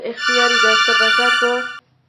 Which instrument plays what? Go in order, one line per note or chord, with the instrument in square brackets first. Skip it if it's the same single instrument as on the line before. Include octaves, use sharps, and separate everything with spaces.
[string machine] D6 F6 F#6 A6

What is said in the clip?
اختیاری داشته باشد گفت